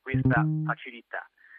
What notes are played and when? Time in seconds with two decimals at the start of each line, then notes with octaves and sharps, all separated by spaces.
0.14 C3
0.25 C3
0.36 D#3